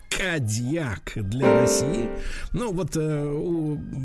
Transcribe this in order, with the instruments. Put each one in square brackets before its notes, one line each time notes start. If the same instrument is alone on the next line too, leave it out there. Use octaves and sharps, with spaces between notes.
[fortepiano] G3 A3 C4 D4 A#4